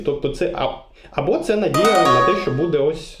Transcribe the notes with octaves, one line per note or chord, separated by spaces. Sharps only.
D#5
F#5
D#5
C#5